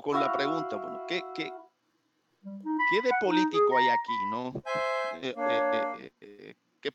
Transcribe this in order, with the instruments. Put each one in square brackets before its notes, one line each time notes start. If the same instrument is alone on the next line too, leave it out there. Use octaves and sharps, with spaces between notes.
[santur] E4 F#4 F5
[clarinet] G3
D#4
B5
B5
F#5
D#4
G#4
A#5
B5
[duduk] C5 [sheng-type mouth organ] E5 G#5 G6
[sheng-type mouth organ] A#3 [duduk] D4 [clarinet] C#5